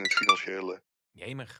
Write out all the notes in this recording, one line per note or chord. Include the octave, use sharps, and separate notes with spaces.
B6
C#7
F6
D7
D6